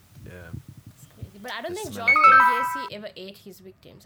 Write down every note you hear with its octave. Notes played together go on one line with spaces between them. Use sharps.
C#7
D#6
E6
G6
B5